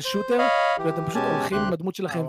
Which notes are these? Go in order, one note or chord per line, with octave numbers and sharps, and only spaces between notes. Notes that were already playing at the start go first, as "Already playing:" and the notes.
C5
C#5 D#5 F5 B5
E3 G4
B2 G#3 C#4 G4 G#5 A5
D2 C3 G4 C6 F#6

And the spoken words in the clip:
שוטר, כאילו אתם פשוט הולכים עם הדמות שלכם אה.